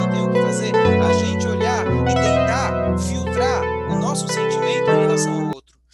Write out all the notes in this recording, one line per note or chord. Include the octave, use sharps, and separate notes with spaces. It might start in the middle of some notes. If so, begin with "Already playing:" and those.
Already playing: B2 F#3 A3 C5
B4
A4
F#2 F#3 A3 B4
B4
A4
E2 B2 F#3 C4 B4
F#5
E5
D#5
C5
E2 B2 F#3
A4
B4
A4
C3 E3 G3
B4
A4
B4
D#3 G3 D#4 A4
A4